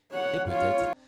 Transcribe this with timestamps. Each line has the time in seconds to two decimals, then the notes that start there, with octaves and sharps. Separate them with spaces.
0.12 C#5 F#5
0.49 F4 C#5